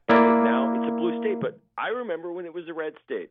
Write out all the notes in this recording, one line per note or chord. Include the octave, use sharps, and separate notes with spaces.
A#3 E4 D5